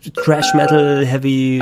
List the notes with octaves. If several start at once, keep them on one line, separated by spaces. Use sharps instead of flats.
B4
C#4
B4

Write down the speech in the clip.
Trash Metal Heavy.